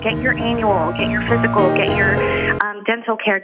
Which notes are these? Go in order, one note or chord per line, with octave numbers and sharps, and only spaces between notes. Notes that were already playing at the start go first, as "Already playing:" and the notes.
Already playing: F1
D#2
A#1
A#2
A#1
A#2
D#3 D#4 G4
F1 F4 G#4
F1 G#4 C5